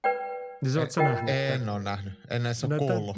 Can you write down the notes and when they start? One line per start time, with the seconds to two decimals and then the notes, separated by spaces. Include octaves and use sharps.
0.04 B4 D5 G5
0.97 F4 A#4 D#5 G5